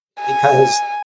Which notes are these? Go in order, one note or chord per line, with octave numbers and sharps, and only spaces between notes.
G#5